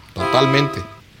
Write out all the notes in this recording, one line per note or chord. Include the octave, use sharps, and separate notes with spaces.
C3 E4 F4 D#6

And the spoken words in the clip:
Totalmente.